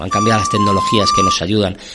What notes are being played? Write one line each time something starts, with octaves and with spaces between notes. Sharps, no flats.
D6
C6
D6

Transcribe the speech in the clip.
Han cambiado las tecnologías que nos ayudan